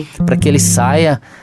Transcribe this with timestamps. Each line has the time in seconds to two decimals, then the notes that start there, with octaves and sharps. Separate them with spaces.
0.20 F3
0.41 G#2 F3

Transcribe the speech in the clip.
para que ele saia